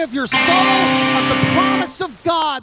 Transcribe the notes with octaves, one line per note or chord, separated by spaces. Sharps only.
C4 D4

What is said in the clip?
of your soul of the promise of God.